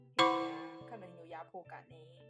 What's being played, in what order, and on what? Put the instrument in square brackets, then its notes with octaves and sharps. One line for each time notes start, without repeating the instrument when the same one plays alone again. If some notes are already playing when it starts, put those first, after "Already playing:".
[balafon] E4 C5 F#5 B5 C#6 D6